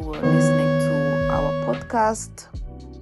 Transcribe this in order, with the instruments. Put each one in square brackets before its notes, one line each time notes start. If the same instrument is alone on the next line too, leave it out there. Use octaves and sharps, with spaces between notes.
[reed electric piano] D#3 E3 B3 [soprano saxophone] C#5